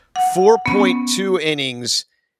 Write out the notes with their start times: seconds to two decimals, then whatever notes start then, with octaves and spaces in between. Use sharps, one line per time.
0.16 F#5
0.66 B3 C#4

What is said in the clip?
4.2 innings